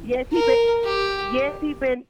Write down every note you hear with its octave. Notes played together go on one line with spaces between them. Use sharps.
A#4
G4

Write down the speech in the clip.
Yes, he been. Yes, he been.